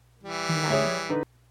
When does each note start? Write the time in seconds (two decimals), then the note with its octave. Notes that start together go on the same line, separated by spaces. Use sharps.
0.24 E3 G3
0.71 G#4 C#5 E5
1.09 D3 D#4 B4